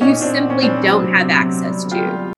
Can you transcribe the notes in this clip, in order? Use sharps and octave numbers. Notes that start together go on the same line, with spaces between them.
A#2 C#4 D#4
A#2 C4 D4
A#2
C#4
G3 C4 D4
F#3
C3
C3
F#3
G3
D3
F4 G4
G3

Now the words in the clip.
you simply don't have access to.